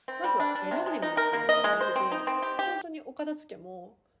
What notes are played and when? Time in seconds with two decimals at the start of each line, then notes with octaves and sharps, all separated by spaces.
0.08 C4
0.24 G3
0.40 D4
0.55 D4
0.71 C3
0.86 G#3
1.02 D#4
1.17 A#4
1.33 A#3
1.49 D#5
1.64 G#3
1.81 C5
1.96 C4
2.11 D#4
2.27 C4
2.42 G4
2.59 G4